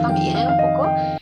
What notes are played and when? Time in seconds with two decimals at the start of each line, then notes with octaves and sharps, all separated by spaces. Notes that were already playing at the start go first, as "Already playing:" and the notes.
Already playing: F2 D#3 F5
0.09 G5
0.35 F5
0.49 F5
0.59 D#5
0.84 G5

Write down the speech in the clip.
también un poco,